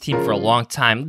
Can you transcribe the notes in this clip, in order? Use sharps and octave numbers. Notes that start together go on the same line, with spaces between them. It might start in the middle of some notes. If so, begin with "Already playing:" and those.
C#3 F3 G#3 C#4 F4 A#4